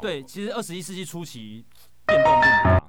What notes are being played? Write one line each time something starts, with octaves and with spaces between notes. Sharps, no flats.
D#5
A#5
A6
F#2